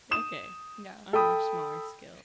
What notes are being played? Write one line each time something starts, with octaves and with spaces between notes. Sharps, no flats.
D#6 E7
A4 G5 B5 D#6